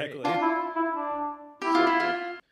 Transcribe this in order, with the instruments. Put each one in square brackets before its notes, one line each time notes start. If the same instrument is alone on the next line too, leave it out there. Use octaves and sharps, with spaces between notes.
[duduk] D4 [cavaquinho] F4
[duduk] E4
E4
D4
[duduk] E4 [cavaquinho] G4
[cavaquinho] F4
E4
F4